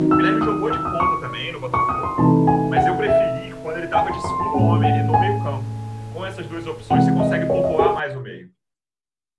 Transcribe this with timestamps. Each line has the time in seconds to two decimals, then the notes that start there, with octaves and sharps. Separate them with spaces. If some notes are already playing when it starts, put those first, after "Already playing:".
Already playing: D#3 F#3 C4 D#4
0.11 E6
0.41 D#6
0.70 E6
0.85 D#6
1.00 C#6
1.74 C#6
1.89 D#6
2.03 C6
2.18 C3 E3 A3 D#4 A5
2.47 G#5
2.76 F#5
3.07 E5
3.95 G#5
4.10 C6
4.24 C6
4.40 A5
4.54 A2 G#3 C#4 F#5
4.84 F#5
5.14 G#5
6.90 C3 E3 G#3 F#5
7.20 D#5
7.50 C#5
7.64 D#5
7.79 G#4